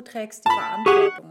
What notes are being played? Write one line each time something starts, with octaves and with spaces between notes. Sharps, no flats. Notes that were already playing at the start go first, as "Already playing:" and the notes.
A5 B5
G4 G#4 F#5 C#6